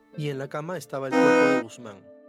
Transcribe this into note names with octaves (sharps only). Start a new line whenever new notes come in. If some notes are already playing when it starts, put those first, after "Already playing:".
F3 C4 D#4 B4